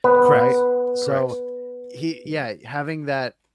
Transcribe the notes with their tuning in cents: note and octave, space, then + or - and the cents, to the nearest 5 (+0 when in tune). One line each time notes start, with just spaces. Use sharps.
B3 +0 B4 +0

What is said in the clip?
Correct. Right. Correct. So he, yeah, having that,